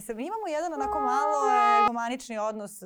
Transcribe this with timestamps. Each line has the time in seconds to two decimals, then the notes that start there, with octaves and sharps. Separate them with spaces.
0.78 G#4
1.41 G#4